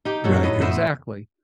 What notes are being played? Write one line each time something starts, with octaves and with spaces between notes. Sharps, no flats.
D#4 G4
F#3 F#4 A4
A2 B4 D#5
B3 C5 E5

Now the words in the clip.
Really right? good. Exactly.